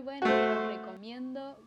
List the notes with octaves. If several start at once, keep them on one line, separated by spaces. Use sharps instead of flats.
A3 F#4 C5